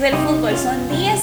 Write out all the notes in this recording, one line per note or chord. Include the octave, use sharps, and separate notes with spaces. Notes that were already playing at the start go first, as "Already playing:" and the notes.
C2 C3 G3 D#4 G4
C#4 F4
C2 C3 G3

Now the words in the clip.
del fútbol. Son 10